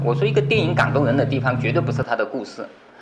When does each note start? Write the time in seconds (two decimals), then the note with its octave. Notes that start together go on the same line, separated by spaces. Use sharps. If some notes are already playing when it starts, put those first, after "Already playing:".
Already playing: C#3 E3
0.54 A#2 D3
1.45 C#3
1.55 A#2 D3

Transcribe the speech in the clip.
我说一个电影感动人的地方，绝对不是他的故事，